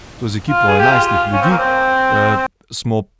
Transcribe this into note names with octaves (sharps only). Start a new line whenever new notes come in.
F4
G#4
G4
F4
C#4
C4
A#3
C4